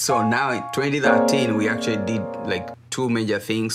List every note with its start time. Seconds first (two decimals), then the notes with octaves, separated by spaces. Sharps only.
0.09 F5 G#5 C#6
1.04 A#3 C4 G#4 A#4 C#5 D5